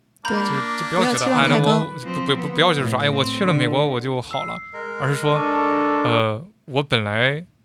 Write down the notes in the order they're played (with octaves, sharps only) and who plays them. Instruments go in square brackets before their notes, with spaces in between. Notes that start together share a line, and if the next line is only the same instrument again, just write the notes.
[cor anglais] A#3 [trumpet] D4 [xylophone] A#5 B5 G6
[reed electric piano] D#3 [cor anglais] B4
[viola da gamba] F3 C4
B3
A2
C4
D3
[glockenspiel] E6 C7
[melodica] G#3 A#4
[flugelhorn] D4 [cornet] A4 [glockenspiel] C#6 D6 D#7